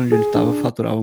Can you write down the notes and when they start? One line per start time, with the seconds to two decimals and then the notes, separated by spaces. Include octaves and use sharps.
0.12 G#4
0.35 D4